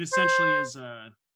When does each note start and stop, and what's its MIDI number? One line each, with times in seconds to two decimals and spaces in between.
0.13 0.63 72